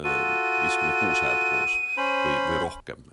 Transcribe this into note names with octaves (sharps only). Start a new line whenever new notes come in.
F4 F#4 A4 D#7
C#4 C5 B5